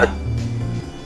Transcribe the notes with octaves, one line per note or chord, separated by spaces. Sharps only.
A#2
F3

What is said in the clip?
exacto.